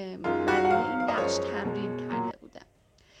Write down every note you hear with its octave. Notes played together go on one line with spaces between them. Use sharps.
F#2 D#3 G#3 F4
F#4
F#5
G#2 F#3 F5
F5
D#5
F#2 F3 G#3 C#5
B2 G#3
A#2 F#3